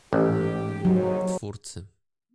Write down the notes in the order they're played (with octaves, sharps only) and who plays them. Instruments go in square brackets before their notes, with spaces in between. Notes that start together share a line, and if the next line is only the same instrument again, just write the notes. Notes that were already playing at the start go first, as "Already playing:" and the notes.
[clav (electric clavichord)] A1 [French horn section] G4
[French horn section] D#2 G#2 D#4 [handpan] F#3